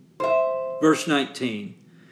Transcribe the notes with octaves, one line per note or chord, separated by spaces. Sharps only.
C5 E5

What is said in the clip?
Verse 19